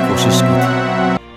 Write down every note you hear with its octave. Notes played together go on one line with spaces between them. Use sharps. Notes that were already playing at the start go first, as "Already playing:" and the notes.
Already playing: B2 F#3 C4 E5
F#5